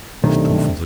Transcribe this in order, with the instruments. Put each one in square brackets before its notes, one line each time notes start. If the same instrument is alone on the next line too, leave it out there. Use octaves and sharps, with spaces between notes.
[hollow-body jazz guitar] B1 D#3 [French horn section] C3 A3 D4